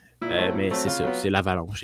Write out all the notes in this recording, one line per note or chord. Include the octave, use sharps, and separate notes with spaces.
A#2 E4
F#3 A3 C4
A#2
F#3 A3 C4
C#3 F4
F#3 B3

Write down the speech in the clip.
mais c'est ça, c'est l'avalanche.